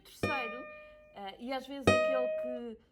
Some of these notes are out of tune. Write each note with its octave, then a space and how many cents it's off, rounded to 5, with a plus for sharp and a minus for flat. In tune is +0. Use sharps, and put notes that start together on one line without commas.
D#5 -45
D#5 +10